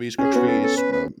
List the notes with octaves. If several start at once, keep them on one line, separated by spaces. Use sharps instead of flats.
C#4
G#4
B3 F#4
C#4 A4
A4
B4
B4